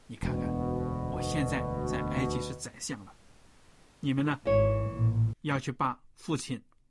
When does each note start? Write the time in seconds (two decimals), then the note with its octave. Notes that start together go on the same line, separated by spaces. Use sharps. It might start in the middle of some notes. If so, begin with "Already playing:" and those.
0.23 E1 D2 B2
4.45 G#1 E3 C#5
4.87 A1 A#2